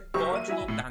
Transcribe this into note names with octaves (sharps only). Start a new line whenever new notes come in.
F#1 F#3 G4 C5 C#6 E6
A#3 E5 D#7
F#3 E4 E5 G#5
A2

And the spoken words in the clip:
pode notar